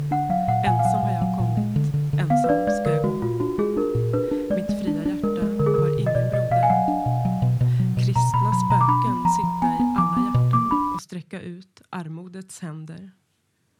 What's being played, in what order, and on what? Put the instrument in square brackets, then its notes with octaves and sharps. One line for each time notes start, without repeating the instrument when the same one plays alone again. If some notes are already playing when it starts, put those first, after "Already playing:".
Already playing: [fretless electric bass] D3
[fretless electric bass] D4 [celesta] F#5
[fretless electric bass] F#3 [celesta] F5
[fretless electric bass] A#2 [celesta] F#5
[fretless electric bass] A#2 [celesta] G#5
[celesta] F5
[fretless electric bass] F#3 [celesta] F#5
[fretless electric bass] A#2
F#3
A#2
G#3
D3
D3
D3
[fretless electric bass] B3 [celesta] F5
[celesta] B4
[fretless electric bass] D4 [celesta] D5
[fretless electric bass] G#3 [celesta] D5
[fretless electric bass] D3 [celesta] A#4
[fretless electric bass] G#3 [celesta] F#4
[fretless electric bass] A#2 [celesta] F4
[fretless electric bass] D4 [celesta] F#4
[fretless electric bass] G#3 [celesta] G#4
[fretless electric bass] D4 [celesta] A#4
[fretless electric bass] A#2
[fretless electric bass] D4 [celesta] B4
[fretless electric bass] D4
[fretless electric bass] G#3 [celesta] D5
[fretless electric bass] G#3
D4
D4
[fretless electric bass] G#3 [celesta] A#4
[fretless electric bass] G#3
[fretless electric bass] D3 [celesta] A#4
[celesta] G#4
A#4
[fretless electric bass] D3
B2
[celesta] D#5
[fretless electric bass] B2 [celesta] D5
[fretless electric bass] B2 [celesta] D#5
[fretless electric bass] B2 [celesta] F5
[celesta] G#5
[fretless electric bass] F#3 [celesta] F#5
[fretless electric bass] D4
B2
F#3
B2
B2
F#3
B2
[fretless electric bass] B2 [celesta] A#5
[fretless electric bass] B2 [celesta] B5
[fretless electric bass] F#3 [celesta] B5
[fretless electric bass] B2 [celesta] A#5
[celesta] D6
[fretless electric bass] D4 [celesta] B5
[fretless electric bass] B3
[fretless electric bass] F3 [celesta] A#5
[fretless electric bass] F3
[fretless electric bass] B3 [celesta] G#5
[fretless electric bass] B3
[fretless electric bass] F3 [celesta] D6
[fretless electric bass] B3
B2
[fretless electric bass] A#3 [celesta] D6
[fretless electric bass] D4 [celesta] B5